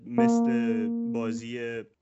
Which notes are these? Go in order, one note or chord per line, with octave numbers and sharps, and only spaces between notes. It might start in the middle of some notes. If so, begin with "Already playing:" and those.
A#3